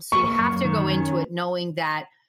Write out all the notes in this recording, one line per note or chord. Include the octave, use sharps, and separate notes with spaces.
A#3 C#6
F#2
D#3
C#4